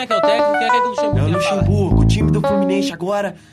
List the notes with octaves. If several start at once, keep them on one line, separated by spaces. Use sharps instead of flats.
E5
D4
D4
F#5
B4
D4
G#1
D5
G1
A1
D#2
C#4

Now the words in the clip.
né, que é o técnico. O que é que o Luxemburgo É o falar? Luxemburgo, o time do Fluminense agora,